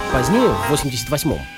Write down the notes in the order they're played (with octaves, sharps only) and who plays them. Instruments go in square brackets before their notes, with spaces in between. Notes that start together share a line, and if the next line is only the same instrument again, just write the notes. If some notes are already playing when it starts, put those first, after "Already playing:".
Already playing: [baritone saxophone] G#3 [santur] C4
[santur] D#4 G4 A#4
[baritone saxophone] G#3
[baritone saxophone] A3 [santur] C4
[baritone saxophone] A#3